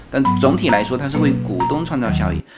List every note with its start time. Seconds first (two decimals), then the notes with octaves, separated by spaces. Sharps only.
0.25 G#2 F#3 B3 B5
0.69 A#5
1.15 B2 F#3 A#3
1.60 A#5
2.05 D#2 D#3 F#3